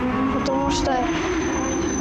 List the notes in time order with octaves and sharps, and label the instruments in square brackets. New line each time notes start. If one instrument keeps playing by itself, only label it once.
[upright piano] G#3 [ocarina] C#6
[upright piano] G#3
[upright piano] F3 [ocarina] A#5
[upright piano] F3
[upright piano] C4 [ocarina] F5